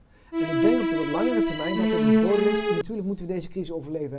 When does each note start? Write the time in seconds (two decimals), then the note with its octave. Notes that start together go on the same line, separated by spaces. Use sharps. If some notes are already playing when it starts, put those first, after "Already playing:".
0.31 E4
1.42 B5
1.73 A3
2.25 G#4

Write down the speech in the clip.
En ik denk op de wat langere termijn dat dit een voordeel is. Natuurlijk moeten we deze crisis overleven.